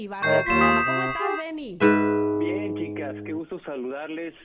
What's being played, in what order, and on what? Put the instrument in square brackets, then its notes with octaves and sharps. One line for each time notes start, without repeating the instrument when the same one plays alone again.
[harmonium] A2 D#3 [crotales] C#6 G6 C7
[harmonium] D#2 F4 [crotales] B6 E7
[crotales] D#6 B6
[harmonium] C3
G4 G#4
[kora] G#2 B4 E5